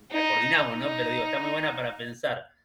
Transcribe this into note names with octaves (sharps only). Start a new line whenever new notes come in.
D#4
D#4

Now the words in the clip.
coordinamos, ¿no? Pero digo, está muy buena para pensar